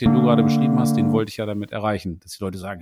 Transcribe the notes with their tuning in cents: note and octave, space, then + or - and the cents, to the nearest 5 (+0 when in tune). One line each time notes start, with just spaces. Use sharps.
D3 -5 A#3 -25